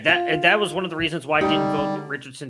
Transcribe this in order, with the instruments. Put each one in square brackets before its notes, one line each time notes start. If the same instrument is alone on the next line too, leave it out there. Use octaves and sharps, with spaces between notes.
[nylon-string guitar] F4
[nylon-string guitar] D3 G#3 G4 [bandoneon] G3 [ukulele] D#4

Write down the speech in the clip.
that that was one of the reasons why I didn't vote Richardson